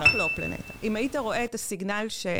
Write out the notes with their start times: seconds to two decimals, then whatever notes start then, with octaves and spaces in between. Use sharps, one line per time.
0.05 E7